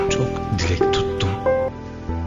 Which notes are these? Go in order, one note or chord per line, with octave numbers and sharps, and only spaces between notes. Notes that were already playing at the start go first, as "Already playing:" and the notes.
Already playing: G4
G4
C5